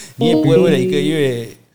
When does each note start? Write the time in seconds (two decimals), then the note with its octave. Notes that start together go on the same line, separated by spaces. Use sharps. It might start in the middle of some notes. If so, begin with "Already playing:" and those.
0.21 A#3
0.33 D#4
0.44 C#3
0.56 F#3
0.67 F#3